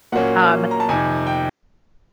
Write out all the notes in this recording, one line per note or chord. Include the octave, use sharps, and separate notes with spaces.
A#2 F#3 A#3 C#4 F#5
A#5
A5
F2 C3 D#3 G#5
G5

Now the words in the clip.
Um,